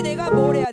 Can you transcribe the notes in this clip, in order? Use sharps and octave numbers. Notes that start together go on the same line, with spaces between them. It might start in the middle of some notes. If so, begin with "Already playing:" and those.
Already playing: C3 F3 G#3 A#4
A#4
C#3 F3 G#3 G#4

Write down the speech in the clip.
내가 뭘 해야